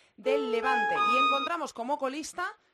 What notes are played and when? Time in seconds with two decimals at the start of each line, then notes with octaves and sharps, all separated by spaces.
0.24 A4
0.63 G#5
0.97 D#6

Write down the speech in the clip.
del Levante. Y encontramos como colista,